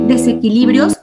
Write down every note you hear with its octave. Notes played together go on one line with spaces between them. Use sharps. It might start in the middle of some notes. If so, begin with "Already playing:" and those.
Already playing: E2
G#2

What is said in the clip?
desequilibrios